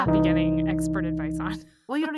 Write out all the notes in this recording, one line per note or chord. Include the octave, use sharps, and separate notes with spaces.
C2 E3 D#4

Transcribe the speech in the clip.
not be getting expert advice on. Well, you don't